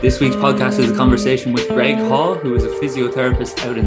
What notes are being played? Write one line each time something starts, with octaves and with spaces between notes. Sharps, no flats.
G#3
A3